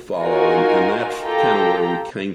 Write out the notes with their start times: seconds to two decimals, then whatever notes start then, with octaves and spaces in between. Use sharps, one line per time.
0.20 D#4 F4 F#4 A#4 G#5
1.25 F4 G4 A4 G5 A#5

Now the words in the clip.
follow. And, and that's kind of where we came